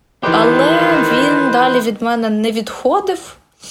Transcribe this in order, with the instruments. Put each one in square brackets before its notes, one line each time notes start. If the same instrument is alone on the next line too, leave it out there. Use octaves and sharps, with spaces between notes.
[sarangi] D#3 [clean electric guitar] E3 G4 [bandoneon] B4 C5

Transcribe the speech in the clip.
Але він далі від мене не відходив.